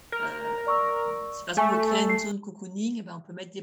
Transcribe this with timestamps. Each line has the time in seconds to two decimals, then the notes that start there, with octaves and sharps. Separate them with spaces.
0.12 A#4
0.67 D5 C#6 E6
1.57 A3 G#5 C#6
2.09 C7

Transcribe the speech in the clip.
Euh, si par exemple on veut créer une zone cocooning, eh ben, on peut mettre des